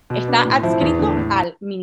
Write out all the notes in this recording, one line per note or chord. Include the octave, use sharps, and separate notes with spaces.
B2
B3 D4
A2
F3 C4 E4
E2
D3 A3
A2